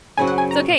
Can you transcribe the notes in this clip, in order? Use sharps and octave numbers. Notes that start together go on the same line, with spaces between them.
F#2 C#3 F#3 C4 F#4 G#5
F#5
G#5
A#5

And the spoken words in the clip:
It's okay.